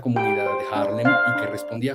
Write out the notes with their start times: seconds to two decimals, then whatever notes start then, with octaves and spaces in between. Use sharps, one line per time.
0.16 G4 G5
0.46 C5
0.76 D4
1.05 C5 F5
1.35 D4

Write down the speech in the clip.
comunidad de Harlem y que respondía